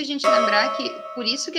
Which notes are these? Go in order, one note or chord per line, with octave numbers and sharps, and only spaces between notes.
C#5 D#5 E5